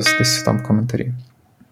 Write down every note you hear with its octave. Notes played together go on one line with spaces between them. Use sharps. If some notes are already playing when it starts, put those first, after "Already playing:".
D#4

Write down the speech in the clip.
десь там в коментарі.